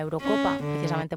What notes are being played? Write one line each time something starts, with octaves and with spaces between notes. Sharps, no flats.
C#4
D3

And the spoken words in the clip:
Eurocopa, precisamente